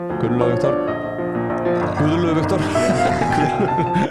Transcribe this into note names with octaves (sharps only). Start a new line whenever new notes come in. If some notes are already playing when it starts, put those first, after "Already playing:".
Already playing: F3
D2
D3
F3 C#5
F3
D5
D3
A#1 D#5
A#1
F3
A#2
A#1
F3
G1
G1
G1
D#3
G1
G2
B2 E5
C2
F5
C2
C2 G#5
G5
B2 G#5
C2
F#1 A5
F3 A5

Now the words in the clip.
Gunnlaugur Viktor. Guðlaugur Viktor. Gunnlaugur.